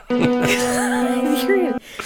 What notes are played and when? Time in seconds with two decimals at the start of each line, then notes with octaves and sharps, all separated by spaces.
0.10 B3
1.02 C4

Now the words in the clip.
you're in,